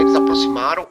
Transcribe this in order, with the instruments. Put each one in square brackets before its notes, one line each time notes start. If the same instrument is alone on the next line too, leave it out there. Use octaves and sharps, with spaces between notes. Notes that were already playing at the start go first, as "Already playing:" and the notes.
Already playing: [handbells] C#4 G4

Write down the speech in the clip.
Eles aproximaram.